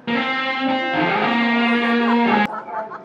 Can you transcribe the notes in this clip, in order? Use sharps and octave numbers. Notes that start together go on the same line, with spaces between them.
A#3
C4
C4
D#3
F3
G3
G#3
A#3
G3
G#3